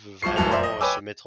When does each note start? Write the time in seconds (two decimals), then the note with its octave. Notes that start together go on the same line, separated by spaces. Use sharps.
0.22 B1 F3 C#6 C7
0.36 F1 F#2 E3 A3 A4 F7
0.51 A#4 C5 D5 E5
0.63 D#5
0.80 B4 C#5 G5 G#5 D6 E6